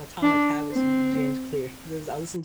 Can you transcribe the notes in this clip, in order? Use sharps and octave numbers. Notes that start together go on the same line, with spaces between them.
D4
C4